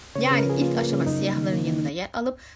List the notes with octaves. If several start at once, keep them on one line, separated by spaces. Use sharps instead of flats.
C#3 C#5
C#3 B4
A#4
F3 G#4
A#3 F4
A#3
C#3
F#2 D#4
A#3
D#3
A#3
D#3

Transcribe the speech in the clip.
Yani ilk aşama siyahların yanında yer alıp